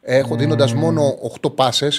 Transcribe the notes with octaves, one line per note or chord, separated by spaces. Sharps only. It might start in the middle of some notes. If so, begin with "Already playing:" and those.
A#2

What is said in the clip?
δίνοντας μόνο 8 πάσες.